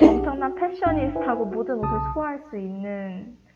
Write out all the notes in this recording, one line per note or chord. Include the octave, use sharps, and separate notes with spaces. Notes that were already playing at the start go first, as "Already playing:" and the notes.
B1 D4 G4 G#4 F#5
F#4
G#1 G2 D4 D#4 G5
E4 B4 C5 E5 G#5
F#4
B1 C#3 A5 D#6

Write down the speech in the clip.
엄청난 패셔니스타고 모든 옷을 소화할 수 있는